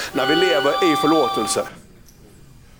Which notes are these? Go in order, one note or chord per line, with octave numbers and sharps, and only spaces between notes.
G4 F#6
G5 D6